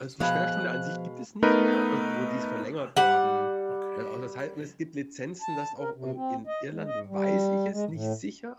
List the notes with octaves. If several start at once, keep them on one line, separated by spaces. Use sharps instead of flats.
B2 F3 G#3 F5 B5 F#6
A3 B3 D#4 A#4 B4
G3 F#5
A5
A#4
C3
C4
D#5
G#3
D#5
G3
G#3
A2